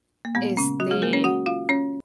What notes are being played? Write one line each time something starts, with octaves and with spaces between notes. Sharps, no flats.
A#3
A#2 G#3 B3
C#3 C#4
F#3 F#4
G#3 G#4
A#3 A#4
C#4 C#5
F#4 F#5
F4 F5
C#4 C#5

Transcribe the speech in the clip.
Este,